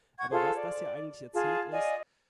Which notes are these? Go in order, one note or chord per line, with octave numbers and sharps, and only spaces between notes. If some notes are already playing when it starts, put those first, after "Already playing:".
F#5 C#6 G#6
F4 G#4 A4 C5
D5
F4 G#4 A5
D5 D#5 F5 G#5